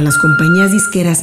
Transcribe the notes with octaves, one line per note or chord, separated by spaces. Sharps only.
F6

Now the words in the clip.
las compañías disqueras